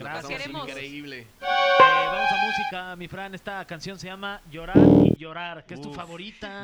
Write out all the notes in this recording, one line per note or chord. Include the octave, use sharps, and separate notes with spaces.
C#5 F#5 G5
C5
G5 G#5
D#1 A#1